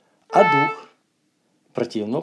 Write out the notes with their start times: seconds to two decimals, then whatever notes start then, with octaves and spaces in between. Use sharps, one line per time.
0.33 A4